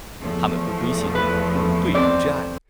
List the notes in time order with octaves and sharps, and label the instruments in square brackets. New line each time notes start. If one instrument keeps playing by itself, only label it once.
[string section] E2 F3 A3
[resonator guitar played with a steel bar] B4
C4 D5